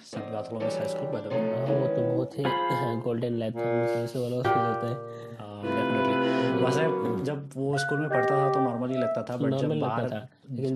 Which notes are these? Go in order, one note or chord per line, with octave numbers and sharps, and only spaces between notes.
E2 C4 D#5
E3 F#3 G3 D4 G4 A4
D4
C3 F3 F#3 A3 D#4 A4
D#3 E3 G#3 B3 C#4 E4
F4 G#4 C5 B5
A#2
A#2 G4 G5
C3 A3 E4 F4 B4
F#3 A#3 B3 C#4
F5 F#6
G4 D#5 G6 A#6
E5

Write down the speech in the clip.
Saint Bartholomew's high school by the way हाँ वो तो बहुत ही गोल्डन लाइफ था। मुझे वैसे वाला फील होता है। डेफिनेटली वैसे जब वो स्कूल में पढ़ता था तो नॉर्मली लगता था बट जब बाहर था लेकिन